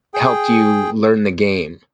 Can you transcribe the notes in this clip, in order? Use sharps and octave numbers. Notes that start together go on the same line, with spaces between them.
G#4 G5